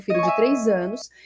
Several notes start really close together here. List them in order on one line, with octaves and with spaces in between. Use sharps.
D#5 C#5 C#6 G#5 E5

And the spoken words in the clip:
filho de três anos